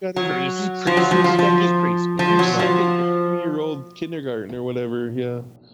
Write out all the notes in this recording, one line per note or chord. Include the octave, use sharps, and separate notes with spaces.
F#3
F3
F#3
F3
F3
F3
F3
F#3
F3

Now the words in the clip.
Pre pre- pre super genius preschool. pre-second two-year-old kindergarten or whatever. Yeah,